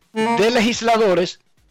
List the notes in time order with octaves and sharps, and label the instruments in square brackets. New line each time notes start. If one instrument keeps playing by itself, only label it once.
[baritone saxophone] A3
A#3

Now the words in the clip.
de legisladores